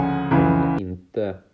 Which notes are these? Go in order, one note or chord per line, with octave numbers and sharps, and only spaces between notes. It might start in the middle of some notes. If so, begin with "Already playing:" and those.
Already playing: D2 C#3 F3 F#5 G#5
C#2 C#3 E3